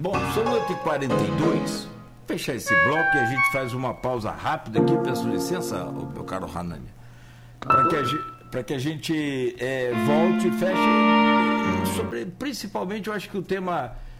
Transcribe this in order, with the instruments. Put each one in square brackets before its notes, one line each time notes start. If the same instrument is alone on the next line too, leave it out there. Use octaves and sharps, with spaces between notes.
[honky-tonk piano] C2 F#2 C#6 D6 D#7 E7
C5 C#5 G#5 C#6
D3 E3 G#3 B3 D4 C5
D#3 E3 G#3 B3 C#4
[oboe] C#5
G5
C#6
[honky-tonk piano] C#3 F3 A#3
[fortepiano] E6
[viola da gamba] A3 F4
[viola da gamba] A3 [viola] D4 A#4
[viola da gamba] F#2 G3